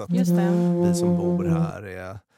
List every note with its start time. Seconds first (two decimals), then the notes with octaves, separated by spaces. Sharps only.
0.09 F3
0.16 F#3
0.25 F3
1.41 F3
1.47 E3